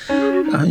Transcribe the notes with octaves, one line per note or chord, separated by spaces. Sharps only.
C#4 D#4
G#4
F#4
D#4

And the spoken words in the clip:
Där han